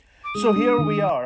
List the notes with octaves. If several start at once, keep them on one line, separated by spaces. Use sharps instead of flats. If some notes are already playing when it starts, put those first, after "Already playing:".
D6
G#3 D#6
D4
D#3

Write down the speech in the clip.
So here we are.